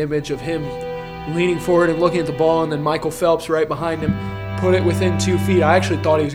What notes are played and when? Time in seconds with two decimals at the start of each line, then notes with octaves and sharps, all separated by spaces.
0.15 E3 B3 G4 B4
3.75 G2 G3 E4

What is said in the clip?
image of him leaning forward and looking at the ball and then Michael Phelps right behind him put it within 2 feet. I actually thought he was